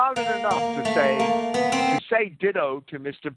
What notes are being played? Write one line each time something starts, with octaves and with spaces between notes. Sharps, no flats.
A#3
A#3
A3
A#3
B3
C4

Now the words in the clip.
it enough to say to say ditto to Mr.